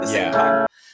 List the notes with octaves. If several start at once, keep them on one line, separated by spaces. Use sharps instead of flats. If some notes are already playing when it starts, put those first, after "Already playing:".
Already playing: A2 A3 C#4
C#3 A3 C#4